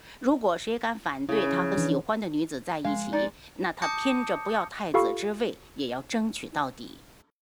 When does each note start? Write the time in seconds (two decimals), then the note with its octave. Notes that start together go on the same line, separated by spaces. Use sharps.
1.29 C#3 E4
1.53 F3
1.75 E3 D4
2.84 G#3 F5
3.13 D#4 D5
3.82 A5 D6 D#6 G6 A#6 C#7
4.94 F4 G4 A4 F5 B5 C#6